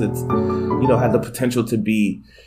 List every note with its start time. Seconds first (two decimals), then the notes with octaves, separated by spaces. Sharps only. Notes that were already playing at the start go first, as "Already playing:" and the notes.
Already playing: E1 E2 B2
0.30 F#2 F#3 A3 D6
0.49 D6
0.70 E1 E2 D3 B5
0.84 A5
0.98 E5